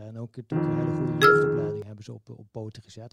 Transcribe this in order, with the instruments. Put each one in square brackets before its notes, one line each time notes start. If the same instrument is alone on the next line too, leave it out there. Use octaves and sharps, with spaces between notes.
[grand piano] F2 D#3
[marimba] G#4 E6 F6